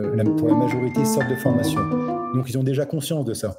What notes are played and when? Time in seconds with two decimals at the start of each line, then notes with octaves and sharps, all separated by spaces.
0.04 G#4
0.26 D#3
0.51 D4
0.71 C7
0.96 A3
1.21 A6
1.45 G#1
1.64 D#2
1.76 D6
1.91 B3
2.08 F4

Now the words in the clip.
pour la majorité, sortent de formation. Donc, ils ont déjà conscience de ça.